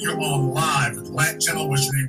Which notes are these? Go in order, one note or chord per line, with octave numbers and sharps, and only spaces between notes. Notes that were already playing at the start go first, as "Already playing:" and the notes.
Already playing: G#2 F3 G3 G#3
D#3 G4
F4
G#2
D#3
G#2 G4